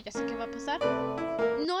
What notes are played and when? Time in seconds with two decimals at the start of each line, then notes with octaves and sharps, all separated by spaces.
0.15 A#3 C#4
0.81 C3 A3 B4 D5
1.18 E4
1.39 A#3 A#4